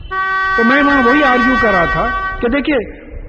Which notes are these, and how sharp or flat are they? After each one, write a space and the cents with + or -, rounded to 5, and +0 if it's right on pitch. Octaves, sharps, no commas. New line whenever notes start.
G4 -45